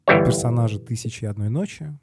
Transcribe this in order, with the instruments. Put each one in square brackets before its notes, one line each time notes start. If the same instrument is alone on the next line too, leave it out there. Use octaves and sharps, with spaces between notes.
[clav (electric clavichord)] G1 E3 G3 C#5